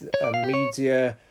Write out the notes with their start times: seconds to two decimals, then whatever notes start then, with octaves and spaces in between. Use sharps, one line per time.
0.14 C#5
0.24 D5
0.34 F5
0.44 G4
0.54 C#5